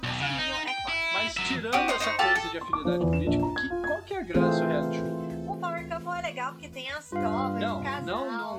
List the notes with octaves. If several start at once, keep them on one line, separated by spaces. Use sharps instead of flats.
B1
C#3
D#4
G5
E4
F#3 E5
C4 F#4 G4 D#6
D#4 C5 D#5
D#4 C5 C#6
F4 G4 A4 A5
A4
C6
D6
F3
E2
E7
A#1
A#5
G#6
F4
G#6
E3 A3 C4 F4 G#4 C5
G2 F4 F5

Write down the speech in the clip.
Bolsominion, é claro. Mas tirando essa coisa de afinidade política, que, qual que é a graça do reality show? O Power Couple é legal porque tem as provas Não, de casal. não, não,